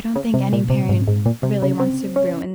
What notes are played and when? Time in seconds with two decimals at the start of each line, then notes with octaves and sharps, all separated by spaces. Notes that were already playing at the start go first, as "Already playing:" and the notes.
0.15 C#3
0.34 C3
0.53 A#2
0.70 C3
0.89 G#2
1.08 G#2
1.26 A#2
1.43 C3
1.62 C#3
1.80 C4
2.16 C#4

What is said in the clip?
don't think any parent really wants to ruin